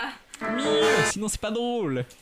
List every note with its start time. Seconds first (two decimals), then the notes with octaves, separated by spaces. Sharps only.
0.41 A3 D4 E4 E5
0.64 G#1 D4 A4 D5
0.81 A2 G#3 A3 C4 F4 G#4 C5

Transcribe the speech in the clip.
Mieux Sinon c'est pas drôle